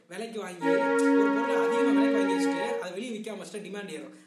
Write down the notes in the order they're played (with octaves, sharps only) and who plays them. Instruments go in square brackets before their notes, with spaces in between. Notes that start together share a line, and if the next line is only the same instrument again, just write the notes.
[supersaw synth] C#4 A#4